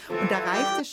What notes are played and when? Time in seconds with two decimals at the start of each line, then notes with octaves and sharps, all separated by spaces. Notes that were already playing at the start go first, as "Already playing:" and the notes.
0.10 F2 D3 E3 F3 F4 A4
0.54 G3 G4 G5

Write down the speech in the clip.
und da reicht es